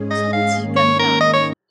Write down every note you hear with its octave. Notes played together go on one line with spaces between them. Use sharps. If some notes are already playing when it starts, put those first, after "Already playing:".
Already playing: G#2 G#3 C#4 G#4
D#5
F5
G#2 D#3 A#3 C#4
C#5
A#4
D#5
C#5